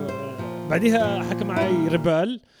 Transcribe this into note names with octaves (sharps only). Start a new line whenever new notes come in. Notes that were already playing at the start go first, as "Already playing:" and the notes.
Already playing: A2 G3
C5
A#2 F3
A#2 F3
E4
A#2 G3 D4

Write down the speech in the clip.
آه، بعديها حكى معي ريبال